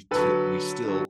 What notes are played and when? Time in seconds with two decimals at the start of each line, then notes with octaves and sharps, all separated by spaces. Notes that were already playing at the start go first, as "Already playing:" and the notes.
0.11 D3 F#3 A4 B4
0.84 D3 F#3